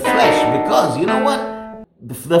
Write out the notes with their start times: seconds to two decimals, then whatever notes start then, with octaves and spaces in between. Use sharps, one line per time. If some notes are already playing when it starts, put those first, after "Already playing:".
0.05 B3 C4 D#4 B4
0.22 D4 D#4 F#4 A4 A#4
1.08 A3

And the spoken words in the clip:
flesh because you know what? The